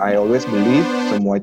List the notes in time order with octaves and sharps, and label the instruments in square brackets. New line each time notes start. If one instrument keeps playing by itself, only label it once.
[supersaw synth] B3 D4 C5